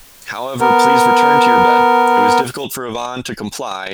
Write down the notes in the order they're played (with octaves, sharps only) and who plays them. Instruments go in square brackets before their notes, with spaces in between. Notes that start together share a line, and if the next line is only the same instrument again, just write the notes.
[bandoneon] B3 A#4